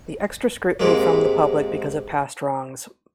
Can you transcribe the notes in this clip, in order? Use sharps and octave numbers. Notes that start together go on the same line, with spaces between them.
G#2 C3 G#3 A#3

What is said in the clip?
The extra scrutiny from the public because of past wrongs